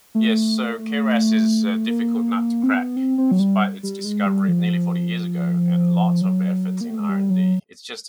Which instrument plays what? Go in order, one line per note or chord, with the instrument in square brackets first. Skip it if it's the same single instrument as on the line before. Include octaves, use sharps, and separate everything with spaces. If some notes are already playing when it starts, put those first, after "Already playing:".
[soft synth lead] A3
A#3
C4
B3
C4
C4
F#3
G3
G3
G#3
G3
F3
F#3
A#3
A3
G#3
G3
F#3